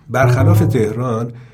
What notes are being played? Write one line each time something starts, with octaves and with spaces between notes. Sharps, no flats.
B2
G#2
A2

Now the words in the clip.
برخلاف تهران